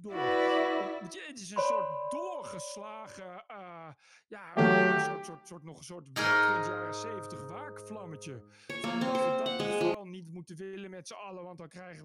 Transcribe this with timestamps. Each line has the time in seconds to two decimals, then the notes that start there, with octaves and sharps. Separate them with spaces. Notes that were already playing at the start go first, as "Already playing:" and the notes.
0.13 E4 F#4 B4 D5
1.56 C#5 D5 B5 C6
4.57 D#3 F#3 A3 G4
6.16 G#2 D#4 G#4 A#4
8.70 C#5
8.84 A#3
9.01 C4
9.15 C5
9.46 F#5
9.60 G#3
9.81 F3